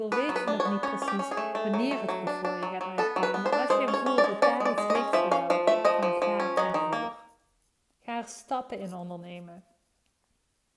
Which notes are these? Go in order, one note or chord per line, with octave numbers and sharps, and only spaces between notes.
B3 B4
F#3
B4
D4
C#5
B3
C#4 C#5
C#4
G4
C#4
G#4
A3
A3
F#3
A3
F#3
D4
D4
F#3
F#3
B3 A4
F#3
B4
B3
C5
D4
G#3 C5
C#4
C#5
C#4
D5
G#3
C#4 D5
G#3
D5
G#3
D#5
C#4
F3 E5
C#4 F5
F3 F5
A3 E5
F3 D#5
F3
F3
C#4
F#3 D#5
D#3
A#3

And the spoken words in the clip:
al weet je nog niet precies wanneer het goed voor je gaat uitpakken, maar als je voelt dat daar iets ligt voor jou, dan ga ervoor. Ga er stappen in ondernemen.